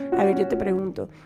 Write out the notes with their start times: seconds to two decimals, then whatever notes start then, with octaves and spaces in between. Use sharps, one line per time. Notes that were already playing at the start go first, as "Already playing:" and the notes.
Already playing: C#4
0.12 F#4
0.33 C#4
0.53 F#4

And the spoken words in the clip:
A ver, yo te pregunto,